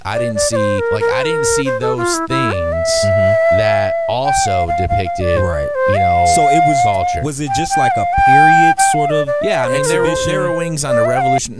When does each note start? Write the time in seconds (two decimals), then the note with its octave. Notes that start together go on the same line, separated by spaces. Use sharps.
0.13 D5
0.35 D5
0.52 D5
0.56 C5
0.79 A#4
1.00 A#4
1.12 C5
1.24 A#4
1.65 C5
1.81 A4
1.97 F4
2.14 E4
2.29 E4
2.52 D5
2.72 E5
4.24 G5
4.46 F5
4.68 F5
4.89 F5
5.05 F5
5.21 D5
5.37 C5
5.53 D5
5.75 C5
5.97 F5
7.48 G5
7.70 G5
7.91 F5
8.13 G5
8.78 G5
8.94 F5
9.10 D5
9.27 D5
9.42 E5
9.65 C5
9.86 A#4
10.07 C5
10.88 D5
11.05 E5
11.16 G5
11.21 F5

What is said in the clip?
I didn't see, like, I didn't see those things that also depicted, Right. you know, So it was culture. Was it just like a period sort of? Yeah, I mean there were, there were wings on the revolution.